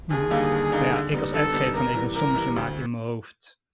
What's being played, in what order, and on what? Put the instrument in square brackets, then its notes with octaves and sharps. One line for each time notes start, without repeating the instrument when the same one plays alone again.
[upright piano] D#2 [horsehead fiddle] G#4
[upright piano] D3 G3 A#3 D#4
D#2
D3 G3 A#3 D#4
D3
G3 B3 D#4
[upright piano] D3 [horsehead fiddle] A4
[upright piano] G3 B3 D#4
[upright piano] C3 [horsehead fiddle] A#4
[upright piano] E3 G3
[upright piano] C3 [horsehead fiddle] A#4
[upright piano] E3 G3
D2